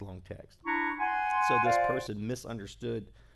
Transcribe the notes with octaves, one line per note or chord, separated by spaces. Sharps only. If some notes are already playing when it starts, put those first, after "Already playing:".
D4 E4 A#5 C#6
F#5 G#5 C6
F4 C5 D5 F5